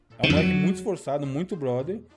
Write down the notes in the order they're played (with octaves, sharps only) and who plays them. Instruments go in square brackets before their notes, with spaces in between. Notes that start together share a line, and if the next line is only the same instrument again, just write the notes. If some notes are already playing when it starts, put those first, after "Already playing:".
[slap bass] D#3
F2
F#3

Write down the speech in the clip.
É um moleque muito esforçado, muito brother.